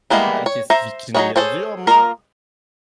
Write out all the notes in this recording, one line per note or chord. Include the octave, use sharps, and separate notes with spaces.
G3 G#3 A#3 B3 E4
C#5
C5 E5 A#5
F#3 D#4 E4 G#4 C#5
G#4 A4 C5 C#5
A#3 F4 A#4